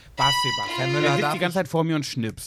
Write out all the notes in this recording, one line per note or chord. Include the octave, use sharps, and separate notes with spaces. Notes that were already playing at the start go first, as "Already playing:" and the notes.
B5
F4